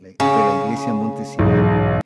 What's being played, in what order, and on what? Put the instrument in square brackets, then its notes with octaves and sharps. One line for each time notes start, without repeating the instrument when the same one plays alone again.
[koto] C#3
[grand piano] B1 E2 G#2